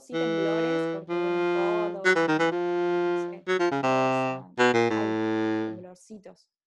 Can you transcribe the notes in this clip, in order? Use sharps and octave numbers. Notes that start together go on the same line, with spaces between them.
E3
F3
F#3
E3
D#3
E3
F3
F#3
F3
C#3
C3
B2
A#2
A2